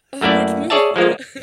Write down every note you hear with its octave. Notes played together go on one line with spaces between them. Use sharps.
F#2 A3 A#3 E4 D5
G#4 C#5 D5 E5 A5
F3 G#3 A#3 F4